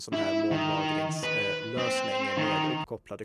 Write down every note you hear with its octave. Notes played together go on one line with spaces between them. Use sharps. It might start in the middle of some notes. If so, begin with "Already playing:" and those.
E4
D#3
B4
C4
D#3